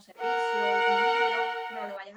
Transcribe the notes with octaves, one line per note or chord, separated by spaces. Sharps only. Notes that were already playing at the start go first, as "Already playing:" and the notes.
A#4 F#5